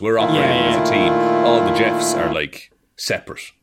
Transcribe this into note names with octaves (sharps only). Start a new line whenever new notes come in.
A#2 D#3 A3 E4 F4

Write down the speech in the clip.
We're operating Yeah, yeah, as a team. All the Jeffs are like separate.